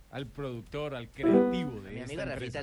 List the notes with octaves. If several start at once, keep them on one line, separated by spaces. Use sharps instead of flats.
E4
G3
B3